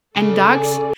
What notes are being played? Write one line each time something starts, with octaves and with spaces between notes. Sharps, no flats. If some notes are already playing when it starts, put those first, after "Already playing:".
C#3 A4 D5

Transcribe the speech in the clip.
And ducks,